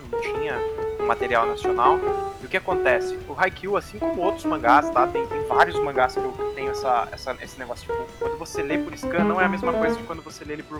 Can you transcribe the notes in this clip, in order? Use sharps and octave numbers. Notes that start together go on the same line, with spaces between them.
A#4
G#4
A4
A4
A4
G#4
G4
G#4
F#4
F#4
G#4
G4
F#4
E4
E4
D#4
D4
E4
F4
A#4
A4
G#4
G#4
G4
G4
G#4
G#4
A#4
A#4
G#4
D4
C4
G#3
G3
B3
A3
A#3